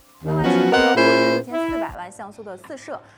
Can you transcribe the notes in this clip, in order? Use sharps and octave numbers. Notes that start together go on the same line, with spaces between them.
D#2
F3 F#3 B3 C#4 F#4
B3 C4 A#4 D#5 F#5
A#2 C#4 E4 G#4 C5
E4